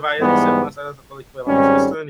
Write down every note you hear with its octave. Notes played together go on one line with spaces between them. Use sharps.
G#2 E3 G3 B3
G#1 G#2 G3 C#4